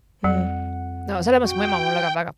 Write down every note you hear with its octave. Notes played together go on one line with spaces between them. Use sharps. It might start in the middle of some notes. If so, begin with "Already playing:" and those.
F2 G3 F#5
F#4 G5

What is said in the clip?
mm. -hmm. No selles mõttes mu ema mulle ka väga